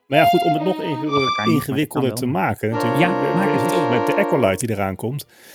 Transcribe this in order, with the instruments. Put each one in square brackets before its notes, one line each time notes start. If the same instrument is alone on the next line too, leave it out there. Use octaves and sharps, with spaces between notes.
[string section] F5
D#4
D6
[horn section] D4 F4 A#4 C5 C#5